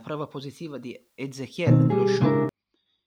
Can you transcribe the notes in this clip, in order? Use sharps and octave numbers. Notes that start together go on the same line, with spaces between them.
B2 D#3 C4
G3 G#4
C#3 G#3 B3 D4 E4 A#4